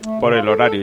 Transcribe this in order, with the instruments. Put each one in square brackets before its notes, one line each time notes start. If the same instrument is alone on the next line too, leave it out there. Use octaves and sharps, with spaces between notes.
[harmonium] A3
C#3
F4
A4
A4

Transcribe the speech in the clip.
por el horario.